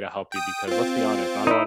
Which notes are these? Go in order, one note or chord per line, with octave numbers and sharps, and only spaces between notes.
G5 D#6
C4 F4
D#4 E4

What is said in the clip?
to help you because let's be honest, not a lot